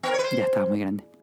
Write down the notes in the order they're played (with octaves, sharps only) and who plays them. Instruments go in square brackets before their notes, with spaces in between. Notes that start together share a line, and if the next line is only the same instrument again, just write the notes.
[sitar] B3
A#4
C#5
B4
C5